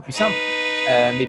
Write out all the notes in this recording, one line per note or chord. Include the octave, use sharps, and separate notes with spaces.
D#4 B4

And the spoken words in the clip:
plus simple. mais